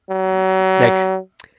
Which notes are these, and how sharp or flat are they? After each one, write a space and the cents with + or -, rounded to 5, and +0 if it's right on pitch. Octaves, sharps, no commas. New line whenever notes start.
F#3 +35